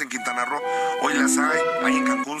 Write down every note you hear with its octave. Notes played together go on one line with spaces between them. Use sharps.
F#5
B4 G5
C4 E4
B4 E5
C4 C#5